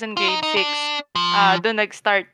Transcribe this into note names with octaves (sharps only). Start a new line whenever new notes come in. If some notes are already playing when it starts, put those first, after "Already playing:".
F4
D#4
D#4
D4
F3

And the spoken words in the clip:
in grade 6, ah, dun nag-start